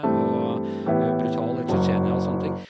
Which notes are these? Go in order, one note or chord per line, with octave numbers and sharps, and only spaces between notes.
G2 E3 A3 C4
A2 E3 B3 E4 G4
F#1 F#2 F#3